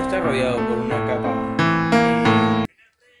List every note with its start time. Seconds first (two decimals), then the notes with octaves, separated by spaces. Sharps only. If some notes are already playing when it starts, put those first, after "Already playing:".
Already playing: C2 C4
0.24 A#2
0.58 A3
0.91 A2
1.24 C4
1.59 E3
1.92 A#3
2.25 A2